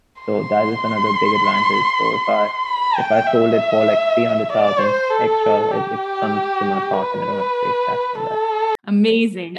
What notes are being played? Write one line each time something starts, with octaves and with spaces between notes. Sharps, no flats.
C6
B5
G5
E5
D5
C5
A4
G4
B4
A4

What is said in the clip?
So that is another big advantage. So if I if I sold it for like 300,000 extra, it, it comes to my pocket and I don't have to pay tax on that. Amazing.